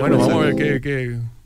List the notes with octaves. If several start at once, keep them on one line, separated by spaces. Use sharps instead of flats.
C3 E3 G#3 C4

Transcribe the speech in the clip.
Bueno, vamos a ver qué, qué,